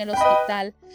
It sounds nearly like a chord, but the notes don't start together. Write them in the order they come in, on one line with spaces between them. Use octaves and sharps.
G5 B5 D#5 B4